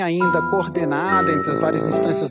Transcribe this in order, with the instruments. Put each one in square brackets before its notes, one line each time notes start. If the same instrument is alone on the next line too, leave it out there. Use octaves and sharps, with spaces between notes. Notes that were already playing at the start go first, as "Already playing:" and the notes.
[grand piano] E2 F3 [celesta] B5 F6
[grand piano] E4 G4 [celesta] C5
[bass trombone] F#2 [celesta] E6 A#6
[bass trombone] A1
[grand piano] G3 G4 E5